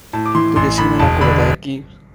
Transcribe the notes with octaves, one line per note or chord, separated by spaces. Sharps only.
A2 A5
D6
E3 C6
A1 C6
A1 B5
E1 A5
D3 B5